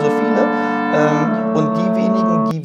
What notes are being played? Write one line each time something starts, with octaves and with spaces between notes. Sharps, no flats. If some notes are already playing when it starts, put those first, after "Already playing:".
Already playing: D3 G3 A#3 D4 A4
A2 F#3 A3